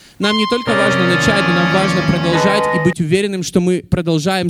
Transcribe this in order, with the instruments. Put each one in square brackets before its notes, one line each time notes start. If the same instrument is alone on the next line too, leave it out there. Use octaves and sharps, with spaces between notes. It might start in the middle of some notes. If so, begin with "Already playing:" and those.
[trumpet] C6
[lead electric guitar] C2 C4 [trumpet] C#4 [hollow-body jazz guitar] A#4 C#5 [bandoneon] D5 D#6 F6
[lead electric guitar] D#2 F3
[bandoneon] G#3 D#5 [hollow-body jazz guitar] B4 G#5 A5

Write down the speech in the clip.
нам не только важно начать, но нам важно продолжать и быть уверенным, что мы продолжаем